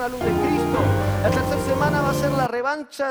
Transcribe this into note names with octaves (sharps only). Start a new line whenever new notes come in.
F2 D3 G#3 F4
G#4
A#4
G#1 G2 D#3 C5
D5
F2 D#3 G3 C5
A#4
C5
D2 D3 F3 G#3 D5
D5
C5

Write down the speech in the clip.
la luz de Cristo. La tercera semana va a ser la revancha